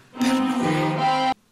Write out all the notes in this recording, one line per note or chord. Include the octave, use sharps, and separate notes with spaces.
B3 C4 D#4
D#3 F3 D#4 G4 B4
C4 C5 F5 G5 B5